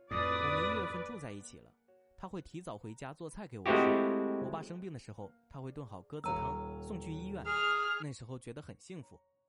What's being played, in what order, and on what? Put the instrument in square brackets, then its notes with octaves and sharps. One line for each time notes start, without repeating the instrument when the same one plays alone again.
[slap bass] F2 A2 [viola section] B4 D5 [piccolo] D#6
[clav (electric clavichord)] G#3 A3 C4 E4 F#4 G4
[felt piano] D#1 C#5 F5 [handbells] A#5 E6
[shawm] G#4 [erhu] F6